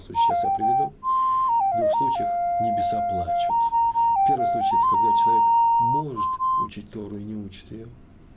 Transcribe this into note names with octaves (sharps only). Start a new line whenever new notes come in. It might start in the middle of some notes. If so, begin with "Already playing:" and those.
A#5
F5
G5
G5
C6
A#5
G5
F5
D#5
A#5
F5
F5
A#5
A#5
A#5
G5
F5
G5
A#5
C6
A#5
C6
C6